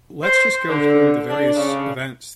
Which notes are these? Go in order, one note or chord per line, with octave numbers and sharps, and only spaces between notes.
C5
D3
D4
C#3